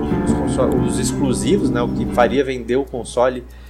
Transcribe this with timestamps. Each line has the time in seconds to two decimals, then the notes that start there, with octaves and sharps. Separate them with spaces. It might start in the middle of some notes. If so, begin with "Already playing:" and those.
Already playing: D2
0.11 F3
0.28 D2
0.44 C3
0.61 D2
0.78 F3
0.95 C3
1.12 G3
1.29 C4
1.45 D#3
1.62 C3
1.80 G3
1.97 D2
2.13 G3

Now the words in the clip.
os, os exclusivos, né? O que faria vender o console